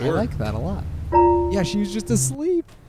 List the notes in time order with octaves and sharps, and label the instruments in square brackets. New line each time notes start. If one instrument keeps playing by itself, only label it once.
[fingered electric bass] D1 F2 D3
[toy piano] F4 D5 A#5
[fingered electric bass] C3